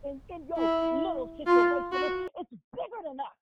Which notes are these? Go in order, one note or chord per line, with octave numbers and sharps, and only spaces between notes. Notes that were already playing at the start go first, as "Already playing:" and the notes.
E4
F4
F#4